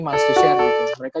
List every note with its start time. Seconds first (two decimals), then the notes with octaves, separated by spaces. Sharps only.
0.13 A4 D5
0.36 F#4
0.59 A4 D5